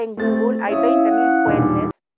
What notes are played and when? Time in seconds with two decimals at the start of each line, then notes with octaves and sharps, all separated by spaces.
0.17 A3 C4 A6
0.68 C#4 E4 C#5 E5 F5 D#6
1.03 F#5
1.46 E1 A#2 G3 D4 D#4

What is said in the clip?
en Google, hay 20.000 fuentes,